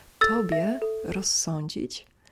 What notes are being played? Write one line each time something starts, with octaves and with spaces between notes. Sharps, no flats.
A4 E6 A6
E5
A4